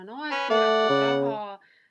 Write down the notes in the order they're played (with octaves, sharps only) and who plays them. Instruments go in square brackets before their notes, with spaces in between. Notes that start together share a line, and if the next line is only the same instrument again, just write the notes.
[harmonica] C#4 B4
[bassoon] A3 [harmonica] D5 F#5
[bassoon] C#3